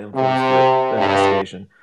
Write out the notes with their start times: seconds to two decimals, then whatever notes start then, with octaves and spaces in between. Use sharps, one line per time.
0.15 C3
0.97 G2